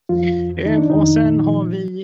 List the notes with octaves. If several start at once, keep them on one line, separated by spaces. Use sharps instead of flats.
F2 F3 F4
F2
D#3 D#4
D4
F2 D#3 D#4
A#2
F3